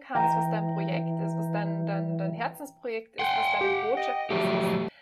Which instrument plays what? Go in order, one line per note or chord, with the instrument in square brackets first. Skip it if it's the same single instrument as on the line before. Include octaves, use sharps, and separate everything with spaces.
[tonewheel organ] E3 [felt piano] G5 A#5
[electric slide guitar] F#5 G5 [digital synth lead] C6
[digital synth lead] G4
D#5
[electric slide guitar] F3 F#3 G4 [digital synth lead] A3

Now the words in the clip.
kannst, was dein Projekt ist, was dein, dein, dein Herzensprojekt ist, was deine Botschaft ist, was